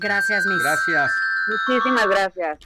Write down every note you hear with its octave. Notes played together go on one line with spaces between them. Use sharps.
G6
G6
F#6
E6
F#6
G6
G6
A6
A6
G6
F#6
E6
C#6
D6